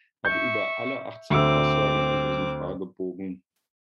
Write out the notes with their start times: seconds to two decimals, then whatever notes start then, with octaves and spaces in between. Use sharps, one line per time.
0.25 E5 C#6 G6
1.30 D2 C4 F#4 D6 E6